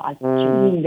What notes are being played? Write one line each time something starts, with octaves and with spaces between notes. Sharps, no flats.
C3